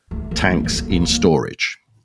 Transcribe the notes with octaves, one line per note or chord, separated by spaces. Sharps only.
A3
A#3
A3
A#3
A3
A#3
D3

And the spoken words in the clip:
tanks in storage,